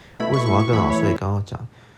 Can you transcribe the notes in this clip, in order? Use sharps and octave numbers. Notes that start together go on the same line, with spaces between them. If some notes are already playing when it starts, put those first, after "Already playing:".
B2 A3 E4 B5
C#6
C#6
C#6
E2 E3 A3 E4 B5
C#5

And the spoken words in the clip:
为什么要更好睡？刚刚讲，